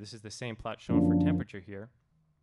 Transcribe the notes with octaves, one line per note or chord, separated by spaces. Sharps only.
F#2 D3 F3 A#3 D4